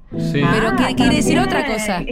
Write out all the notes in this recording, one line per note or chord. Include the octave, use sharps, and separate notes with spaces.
A2 E3 B3 E4
D3 F#3 B3
B2 F#3 C4
E2 C3 F#3 B3
B2 G3 D4 G4